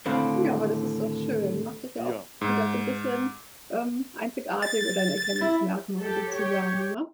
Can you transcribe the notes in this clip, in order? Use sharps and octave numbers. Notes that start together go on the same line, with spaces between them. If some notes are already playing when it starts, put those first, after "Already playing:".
D#2 A2 D3 C4 F5 B5
G#2
A6
E4
G4 A4
G4 C#5